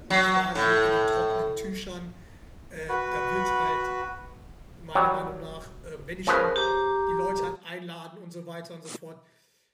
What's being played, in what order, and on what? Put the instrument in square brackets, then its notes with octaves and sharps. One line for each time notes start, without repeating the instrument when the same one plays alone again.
[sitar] F#3
A2
[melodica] F#4 B4
[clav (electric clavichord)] F#3 G3
[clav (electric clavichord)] C#3 F3 B4 [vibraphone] A#4
[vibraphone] G4 A#5 D6